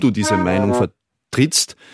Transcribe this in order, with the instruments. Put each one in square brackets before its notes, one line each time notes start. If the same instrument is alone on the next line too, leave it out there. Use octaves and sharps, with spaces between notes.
[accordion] D#4
C3
B2